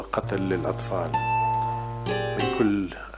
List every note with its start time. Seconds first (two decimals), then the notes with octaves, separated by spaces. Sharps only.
0.23 A#2
1.14 A5
2.06 G4 G#4 D5
2.39 C4 F#4 G4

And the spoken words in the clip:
قتل للأطفال. من كل